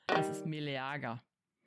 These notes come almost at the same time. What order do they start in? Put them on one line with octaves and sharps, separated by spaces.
F#3 D#3 G3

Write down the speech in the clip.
Das ist Meleager.